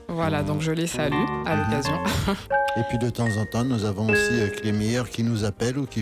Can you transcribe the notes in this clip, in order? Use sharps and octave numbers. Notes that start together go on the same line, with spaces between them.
G2
B2
D2 F#4 A5 C6 D6 A#6
G5 A5 D#6 F#6 G6
F2 C#5 A5 C6
C#5 G#5 G6
A#6
G#3 G#6 E7